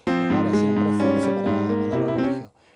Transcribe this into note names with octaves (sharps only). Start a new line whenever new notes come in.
F3 C4
G#2
G#3
G#2
G3 C#4
G3
G#2
A#3
C3 E4
E4
C3 C4
C#4